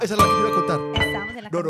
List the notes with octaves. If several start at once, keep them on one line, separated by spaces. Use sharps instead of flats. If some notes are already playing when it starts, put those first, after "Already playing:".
D3 C5 D6
B6 F#7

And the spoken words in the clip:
Esa es la que yo iba a contar. Estábamos en la No, casa.